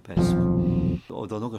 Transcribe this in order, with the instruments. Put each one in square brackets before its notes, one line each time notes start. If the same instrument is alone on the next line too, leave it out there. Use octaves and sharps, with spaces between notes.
[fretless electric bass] D#1 B1 F2 F3